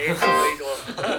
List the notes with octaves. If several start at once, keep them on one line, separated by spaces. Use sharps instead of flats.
A#3 D#4 G4 C5 C6